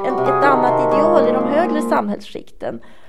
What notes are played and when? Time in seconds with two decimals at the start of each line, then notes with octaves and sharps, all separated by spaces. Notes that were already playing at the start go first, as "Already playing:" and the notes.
Already playing: G3
0.10 F#4
0.18 C3
0.26 G#4
0.42 D#3 A4
0.67 C3 C5
0.91 G#3 C#5
1.16 A#2
1.24 C5
1.41 F3
1.65 A#2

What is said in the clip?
en, ett annat ideal i de högre samhällsskikten.